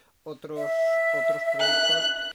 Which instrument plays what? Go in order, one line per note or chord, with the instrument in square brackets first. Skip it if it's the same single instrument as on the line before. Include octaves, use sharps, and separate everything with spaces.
[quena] E5
[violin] F#6